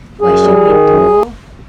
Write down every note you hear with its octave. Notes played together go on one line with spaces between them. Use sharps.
F#2 G#4
G3
D#3
F#2